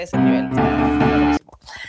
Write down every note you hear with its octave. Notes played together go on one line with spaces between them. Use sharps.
C2 C3
C3
D2 D3
D2 D3
D2 D3